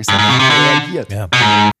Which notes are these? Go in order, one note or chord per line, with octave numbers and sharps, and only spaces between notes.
G2
G#2
B2
C3
D3
B2
G#2